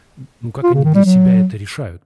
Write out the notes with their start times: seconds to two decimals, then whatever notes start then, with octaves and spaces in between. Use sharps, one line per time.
0.63 F4
0.74 C#3
0.84 D#3
0.95 G3
1.05 F#3